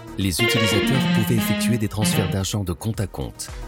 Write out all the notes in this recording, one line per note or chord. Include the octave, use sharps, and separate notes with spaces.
F4
A#4
C#5
A#4
F4
A#3
F3
F3
G#3
F3
D#3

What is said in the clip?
les utilisateurs pouvaient effectuer des transferts d'argent de compte à compte,